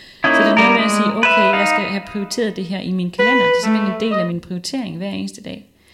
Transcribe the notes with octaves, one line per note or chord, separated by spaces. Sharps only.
A#3 C#4 D#4 E4
G3 A#4
G#3
B4 E5
D#4 F5
B4
A3
D#5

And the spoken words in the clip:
Så det er noget med at sige, okay, jeg skal have prioriteret det her i min kalender. Det er simpelthen en del af min prioritering hver eneste dag.